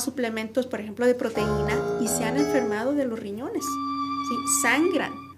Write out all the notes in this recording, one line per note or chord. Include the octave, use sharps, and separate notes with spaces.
D2 G#3 F4
A#1 F5
E2
G#4 E5 F#5
C#4 D6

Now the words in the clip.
suplementos, por ejemplo, de proteína y se han enfermado de los riñones, ¿sí? Sangran